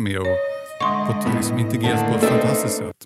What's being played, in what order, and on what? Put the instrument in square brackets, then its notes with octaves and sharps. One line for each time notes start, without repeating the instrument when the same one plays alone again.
[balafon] C#5 [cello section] D#5
[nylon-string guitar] D3 [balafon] G#3 C6 C#6
[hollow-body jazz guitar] A2 B3
[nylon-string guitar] D3 D#3 A5 [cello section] A3 A#3 D4
[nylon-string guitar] C4 D#4 B4 [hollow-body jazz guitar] A4 E5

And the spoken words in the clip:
med och på ett, liksom integrerats på ett fantastiskt sätt.